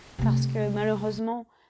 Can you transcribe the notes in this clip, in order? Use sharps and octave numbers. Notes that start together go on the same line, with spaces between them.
C3 A3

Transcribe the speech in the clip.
parce que malheureusement,